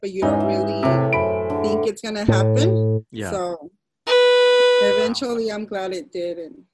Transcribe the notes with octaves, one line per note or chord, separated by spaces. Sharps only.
G#2 E3 C#4 D#4
E5
A2 C3 E4
F#2 C5 B5 D7
D3
A2
B4